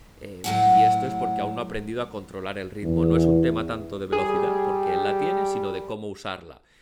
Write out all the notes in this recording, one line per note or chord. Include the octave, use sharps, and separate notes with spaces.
A2 F#3 F#5
E2
G3 G#4